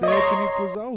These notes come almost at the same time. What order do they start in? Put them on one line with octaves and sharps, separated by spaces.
D#5 C#5 C6 A#5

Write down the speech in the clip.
técnicos ao